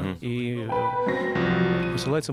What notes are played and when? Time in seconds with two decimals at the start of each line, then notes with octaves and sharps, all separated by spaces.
0.69 B4 G5
1.07 F#2 C4 A#6
1.35 C2 F3 F#3
1.83 D#7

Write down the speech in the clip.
мгм. и э, высылается